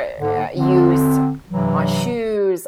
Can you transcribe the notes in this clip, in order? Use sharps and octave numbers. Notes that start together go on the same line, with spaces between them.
G#2 D3 A#3
D3 C4
G2 C3 E3 F#3